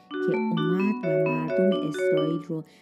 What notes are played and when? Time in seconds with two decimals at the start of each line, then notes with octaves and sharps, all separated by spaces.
0.11 D4 F#4
0.34 A3
0.57 D4 F#4
0.80 B3
1.03 F#4 C#5 E5
1.26 B3
1.48 F#4 C#5 E5
1.72 D4
1.94 F#4 C#5
2.17 D4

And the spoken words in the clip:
که اومد و مردم اسرائیل رو